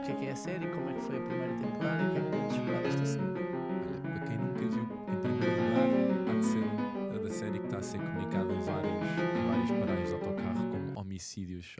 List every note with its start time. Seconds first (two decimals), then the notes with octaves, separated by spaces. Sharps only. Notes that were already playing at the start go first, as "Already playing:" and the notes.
Already playing: C#4
0.10 G#3
0.27 G#3
0.45 E3
0.62 F3
0.79 C3
0.96 A#3
1.13 F3
1.30 F3
1.47 A#2
1.64 G#3
1.81 E3
1.99 F#3
2.16 D#3
2.32 G#3
2.50 B2
2.67 F3
2.84 C#3
3.01 A3
3.19 F#3
3.35 F3
3.53 C3
3.69 F#3
3.88 C#3
4.04 E3
4.21 C#3
4.38 F#3
4.55 A2
4.72 B3
4.90 G#3
5.07 F#3
5.25 B2
5.41 F3
5.58 A#2
5.76 C4
5.92 G3
6.09 F#3
6.27 A2
6.43 B3
6.62 G#3
6.78 B3
6.95 G3
7.13 A3
7.30 F3
7.47 F#3
7.64 B2
7.81 G#3
7.99 E3
8.16 A#3
8.32 F#3
8.49 G#3
8.67 D#3
8.84 G#3
9.01 E3
9.17 F3
9.35 A#2
9.52 B3
9.69 G3
9.87 F3
10.04 D3
10.21 G3
10.38 A#2
10.55 F#3
10.73 C#3